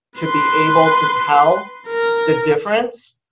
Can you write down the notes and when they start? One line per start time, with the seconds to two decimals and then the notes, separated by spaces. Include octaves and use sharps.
0.19 B4 C6
1.87 A#4